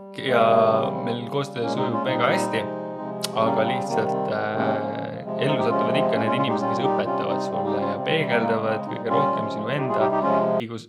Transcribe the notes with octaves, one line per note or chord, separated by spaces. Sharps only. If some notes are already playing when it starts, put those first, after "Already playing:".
Already playing: G3
C3 D#3 G#3 C4
A#3
C#3 G3 C4
C4
C4
C4
C#3 G3
A#2 G#3 A#3 C#4
C4 D#4
C#4 F4
A#2 G3 C4 D#4
C4 D#4
C3 F3 G#3
C3 F3 G#3
C#3 G3 A#3 C#4
C#4
C4
C3 D#3 G3 A#3
C4
C3 D#3 G#3 C4
A#3 C#4
C#3 F3 G#3
C3 F3 G#3 C4
C4
C4 D#4
D#4 G4
C3 F3 G#3 C#4 F4
C4
A#2 G#3 A#3 C#4
C#4 F4
C#4 F4
D#4 G4
A#2 G3 C#4 F4
D#4 G4
C3 G3 C#4 F4
C4 D#4
C#3 G3 C4
D#4 G4
C#4 F4
C3 G3 C4
C4
C4
A#3
C#3 G#3 A#3
C4
A#2 G3 C4 D#4
C#4 F4
C3 F3 G#3
C3 G3 D#4 G4
F4 G#4
D#4 G4
D#4 G4
C3 F3 G#3 C#4 F4